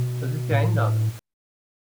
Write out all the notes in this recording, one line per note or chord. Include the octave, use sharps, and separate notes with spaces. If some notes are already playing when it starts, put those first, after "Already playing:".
Already playing: B2
A2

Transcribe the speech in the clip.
Das ist die Einladung.